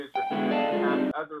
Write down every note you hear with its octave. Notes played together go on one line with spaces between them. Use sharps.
G5
G2 D3 G#3 B3 E4 F#4
A4 D5 D#5 F5 A5
F#3 G#3 F4 G#4
D#3 G3 A#3 C4 D4 D#4